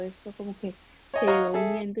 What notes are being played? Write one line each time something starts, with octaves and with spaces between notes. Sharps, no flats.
C#5 D#5 G#5
C#5 D#5 F5 F#5 A#5 C#6
G#4 A4 E5